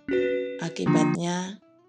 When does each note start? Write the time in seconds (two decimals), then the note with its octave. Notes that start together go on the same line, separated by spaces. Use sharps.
0.08 C#4 F#4 B4
0.86 D3 F3 A#3 D4 F4